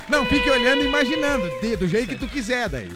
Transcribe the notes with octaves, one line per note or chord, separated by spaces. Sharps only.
B4
C5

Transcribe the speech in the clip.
Não, fique olhando e imaginando, de- do jeito que tu quiser daí.